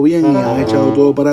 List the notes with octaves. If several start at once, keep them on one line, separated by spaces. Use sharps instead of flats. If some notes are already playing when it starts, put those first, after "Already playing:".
C#3
G3
A#2
F2
A2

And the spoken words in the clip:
bien y has echado todo para